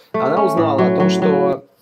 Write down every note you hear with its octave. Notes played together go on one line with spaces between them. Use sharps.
A3
C#4
A2
F#3
F#3
F#3